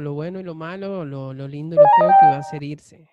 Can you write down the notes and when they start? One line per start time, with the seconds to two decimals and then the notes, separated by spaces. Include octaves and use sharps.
1.77 D5
1.85 G#5
1.93 A#5
2.01 D#5
2.09 G5